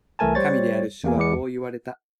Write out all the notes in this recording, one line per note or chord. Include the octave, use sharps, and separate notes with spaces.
C2 E3 A3 A#4 G#5 A5
G3 C5 C#5 A6
E2 A#3 G#5
E2 G#3 B3 D6 C#7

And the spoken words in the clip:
神である主はこう言われた。